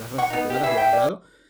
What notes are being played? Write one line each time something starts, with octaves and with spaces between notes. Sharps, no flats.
F#5 C#6
B3 D#4
G4
E3 G#4 E5
G5
D5